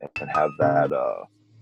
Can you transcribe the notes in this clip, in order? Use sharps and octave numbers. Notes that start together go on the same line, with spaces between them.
E7
D#6
C#3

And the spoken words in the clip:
and have that uh,